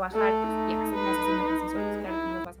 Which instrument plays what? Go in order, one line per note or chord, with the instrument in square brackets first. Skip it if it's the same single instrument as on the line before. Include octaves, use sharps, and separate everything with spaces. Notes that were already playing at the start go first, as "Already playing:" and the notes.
[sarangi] A3 [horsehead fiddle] A4
[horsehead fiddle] D#4
[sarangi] B4
G#3
E4